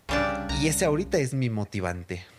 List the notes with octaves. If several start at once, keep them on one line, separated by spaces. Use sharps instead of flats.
C2 C#3 G3 D4
C2 A#5